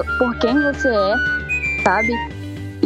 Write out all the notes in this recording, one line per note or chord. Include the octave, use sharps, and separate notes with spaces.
F6
D#5
G6
G6
D#6
F#6
D#7
D7
C7
A#5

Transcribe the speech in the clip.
por quem você é, sabe?